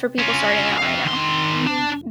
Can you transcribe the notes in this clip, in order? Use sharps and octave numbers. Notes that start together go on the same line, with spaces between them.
C#4 F4
C4 F5
D#3 C6
D4